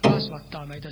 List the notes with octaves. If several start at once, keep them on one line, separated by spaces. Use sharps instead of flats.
D2 C3 G#3 D5 C6